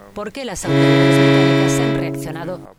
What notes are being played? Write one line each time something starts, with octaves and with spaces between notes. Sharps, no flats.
C#3 E4